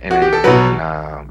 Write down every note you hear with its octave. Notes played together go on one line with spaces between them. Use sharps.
F#4
G4
A4
B2 F#3 B4